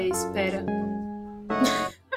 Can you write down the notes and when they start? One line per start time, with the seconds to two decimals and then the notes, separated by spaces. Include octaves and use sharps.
0.11 F#2 F4 A4
0.68 G#3 G#5
1.50 F#1 A3 D#4 C#5 D#5 E5 F#5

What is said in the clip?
espera.